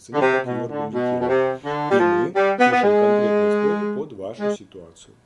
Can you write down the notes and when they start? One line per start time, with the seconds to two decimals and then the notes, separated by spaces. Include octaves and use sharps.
0.14 D3
0.22 C3
0.46 B2
0.69 D3
0.94 B2
1.21 B2
1.29 C3
1.65 D3
1.90 G3
2.00 F3
2.35 G3
2.60 B3
2.73 B3
2.83 G#3
4.40 G#3